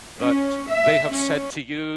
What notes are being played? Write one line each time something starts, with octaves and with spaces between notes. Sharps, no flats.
C#4
E5
C#4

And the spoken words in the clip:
that they have said to you.